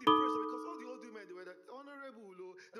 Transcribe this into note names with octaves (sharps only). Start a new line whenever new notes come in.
D#4 A4 B5 D6 D#6 G7